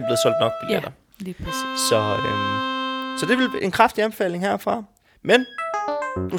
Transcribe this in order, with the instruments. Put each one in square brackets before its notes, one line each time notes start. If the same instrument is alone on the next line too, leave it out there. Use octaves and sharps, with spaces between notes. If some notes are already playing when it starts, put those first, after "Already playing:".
[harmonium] E5
[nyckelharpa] C4 C5
[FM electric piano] G#6
E5
G#4
D4
C5
F#2